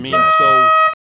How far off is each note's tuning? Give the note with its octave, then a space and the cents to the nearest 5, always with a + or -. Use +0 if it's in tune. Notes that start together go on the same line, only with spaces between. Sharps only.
D#5 +35